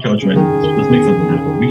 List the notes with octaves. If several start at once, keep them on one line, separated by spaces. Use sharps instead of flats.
C#3 G#4
D#3
C#3
D#3
C#3
D#3
C#3
D#3
C#3
D#3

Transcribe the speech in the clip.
couch right now. Let's, let's make something happen. We